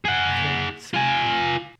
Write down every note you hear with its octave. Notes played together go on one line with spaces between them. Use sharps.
G#4 F#5
F4 G#5